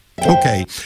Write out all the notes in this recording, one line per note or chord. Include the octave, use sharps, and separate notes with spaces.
C5 E5 G5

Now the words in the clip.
Ok,